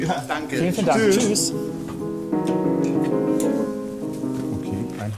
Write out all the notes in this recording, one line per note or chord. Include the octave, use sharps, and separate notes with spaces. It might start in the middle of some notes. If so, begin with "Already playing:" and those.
Already playing: C3
C3
C#3
C3
C#3
C3 D#3
C#3 E3
C#3 E3
E3 G#3
E3 G#3
E3 G#3
D#3 F#3
E3
D#3 F#3
C#3 E3
C#3 E3
D#3 F#3
G#3 C4
C4 D#4
A3 C#4
G#3 C4
C3 D#3
C3 D#3
C3 D#3
D#3 F#3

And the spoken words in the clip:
Ja, Danke. Vielen, vielen Dank. Tschüss. Tschüss. Okay, ein